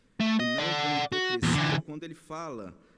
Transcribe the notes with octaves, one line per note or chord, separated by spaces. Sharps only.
A3
D#5
D5 F#5
F#4
E2 A#2
D3 E3